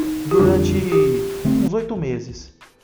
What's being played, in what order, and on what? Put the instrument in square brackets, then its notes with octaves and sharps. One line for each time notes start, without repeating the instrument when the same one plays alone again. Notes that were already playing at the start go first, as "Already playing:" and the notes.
Already playing: [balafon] D#4
G4
[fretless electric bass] F2 D3 G3 D4 [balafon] F4
[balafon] G4
[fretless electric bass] D3 A3 C4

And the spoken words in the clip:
durante uns oito meses